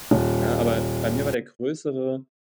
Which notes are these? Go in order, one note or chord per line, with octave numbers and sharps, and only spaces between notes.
D#1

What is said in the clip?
ja, aber bei mir war der größere